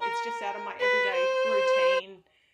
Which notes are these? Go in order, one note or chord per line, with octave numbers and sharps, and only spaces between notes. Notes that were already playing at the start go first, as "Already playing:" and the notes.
Already playing: A#4
B4
C5